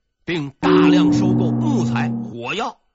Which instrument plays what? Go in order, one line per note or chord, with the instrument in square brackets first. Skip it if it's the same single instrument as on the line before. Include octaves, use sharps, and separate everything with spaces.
[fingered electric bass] F3 [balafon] D4 F#4
[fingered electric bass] B2 G3 A#3